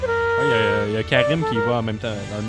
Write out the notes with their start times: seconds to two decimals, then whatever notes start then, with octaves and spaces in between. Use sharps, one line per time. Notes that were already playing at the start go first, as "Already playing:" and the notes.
0.02 C5
0.07 A#4
1.14 D5
1.40 A4
1.54 A#4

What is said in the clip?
Ouais, Il y, a- il y a Karim qui va en même temps, dans le